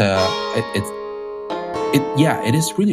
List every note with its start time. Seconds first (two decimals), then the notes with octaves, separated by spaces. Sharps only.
0.15 G#3 C#4 A#4 C#6
1.50 F3 F4
1.74 D#4 A4 C#6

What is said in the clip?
uh, it, it, it yeah, it is really